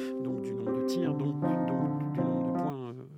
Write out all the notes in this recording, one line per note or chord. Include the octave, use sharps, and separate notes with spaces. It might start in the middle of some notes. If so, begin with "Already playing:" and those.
Already playing: C4 G4
G3
C4 G4
D3
F3 C4 D#4
D3
F3 C4 D#4
F3